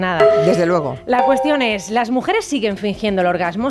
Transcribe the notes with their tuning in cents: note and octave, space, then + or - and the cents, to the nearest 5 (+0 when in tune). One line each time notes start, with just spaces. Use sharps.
G#4 +0 E5 +0 E6 +0
C5 +15 G5 +0 A#5 +0